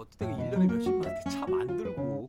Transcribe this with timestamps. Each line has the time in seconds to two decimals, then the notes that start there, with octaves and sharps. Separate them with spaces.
0.21 A2
0.38 B2
0.55 F#3
0.69 A#3
0.86 F#4
1.06 E5
1.26 C#4
1.47 F#4
1.68 F4
1.85 B4
1.97 C#3